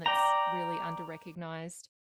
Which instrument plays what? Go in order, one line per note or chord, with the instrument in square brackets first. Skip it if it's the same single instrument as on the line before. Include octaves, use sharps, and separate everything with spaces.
[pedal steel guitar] D5 G5 A#5